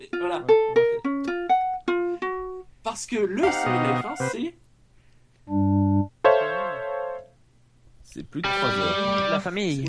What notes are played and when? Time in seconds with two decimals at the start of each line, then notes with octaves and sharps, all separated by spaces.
0.13 F4
0.49 A4
0.76 A#4
1.04 C#4
1.28 F4
1.49 F#5
1.88 F4
2.22 F#4
3.43 C4 D#4 G4 F5 F#5
3.66 B2 D#5
4.20 C3 B4 C5
5.49 G2 G3 D4
6.24 A4 C5 C#5 E5 F5
8.45 G3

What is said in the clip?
Voilà. Ouais, parce que le SAV de la F1, c'est. La famille. C'est plus de 3 heures. La famille.